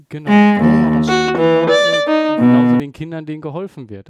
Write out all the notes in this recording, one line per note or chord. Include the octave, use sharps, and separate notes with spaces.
G#3
D#2
F#4
E3
D5
D#4
B2